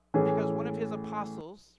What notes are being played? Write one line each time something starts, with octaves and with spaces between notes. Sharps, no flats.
A2 E3 A3 C#4 G#4